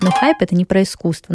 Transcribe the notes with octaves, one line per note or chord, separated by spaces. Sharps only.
G5 G#5 C6 D6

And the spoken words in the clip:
Но хайп это не про искусство.